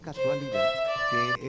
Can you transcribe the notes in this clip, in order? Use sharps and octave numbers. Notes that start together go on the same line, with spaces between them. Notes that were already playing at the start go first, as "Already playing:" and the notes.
C5
E5
D5